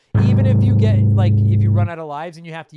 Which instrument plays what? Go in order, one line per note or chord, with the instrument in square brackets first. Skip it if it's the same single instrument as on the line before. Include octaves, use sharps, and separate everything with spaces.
[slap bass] G#2 C3 F#3